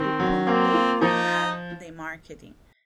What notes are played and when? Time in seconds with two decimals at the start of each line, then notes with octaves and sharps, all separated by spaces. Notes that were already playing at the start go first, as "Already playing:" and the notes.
Already playing: D#3 C4
0.20 F#3
0.47 A#3 C4
0.74 F4
1.01 F3 D#4